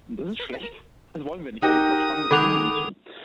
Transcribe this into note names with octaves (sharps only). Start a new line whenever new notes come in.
D#4 F#4 G4 A#4 G5 D#6
D#3 G#3 A4 F#5 B5 D6 F7